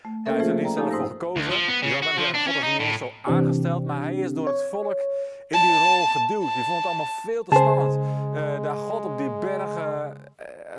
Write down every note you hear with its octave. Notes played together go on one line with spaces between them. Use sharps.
A3
A#3 C#4 A4 A#4 E5
F3 A3 F4 G#4 C5
D5 G5 A#5
D#4 G4 A4 F5 G#5 A5
G#2 C5 D#6 E6 A#6
D2
F3
B3
C#3
F#4
F3
D4
C#4
D#4
A2
C3 E3 C4 D4 G4
C#5
A5
A5
C#3 G#3 G#4 C5 A5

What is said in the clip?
ja, hij heeft er niet zelf voor gekozen. Je zou bijna zeggen, God heeft hem niet eens zo aangesteld. Maar hij is door het volk in die rol geduwd. Die vond het allemaal veel te spannend. Uh, daar God op die bergen uh,